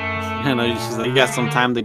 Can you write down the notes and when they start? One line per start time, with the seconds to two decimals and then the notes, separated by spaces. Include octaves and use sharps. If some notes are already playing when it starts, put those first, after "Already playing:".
Already playing: F#2 A3
0.62 F#2
0.76 A#2
0.91 B2
1.05 C3
1.18 C#3 A3
1.33 A#3
1.38 D3
1.46 A#3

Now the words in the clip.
You know, she's like, you got some time to.